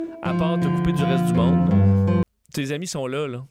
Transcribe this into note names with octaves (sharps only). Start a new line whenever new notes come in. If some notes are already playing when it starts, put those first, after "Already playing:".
Already playing: E4
F3
D3
F3
F2
G2
F3